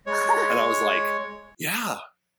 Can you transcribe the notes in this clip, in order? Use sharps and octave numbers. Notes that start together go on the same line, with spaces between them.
G#3 C#5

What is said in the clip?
And I was like, yeah,